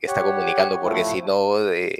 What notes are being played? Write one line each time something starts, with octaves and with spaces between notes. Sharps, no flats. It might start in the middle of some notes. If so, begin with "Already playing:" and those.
G4 C#5 F#5
F3 A3 E4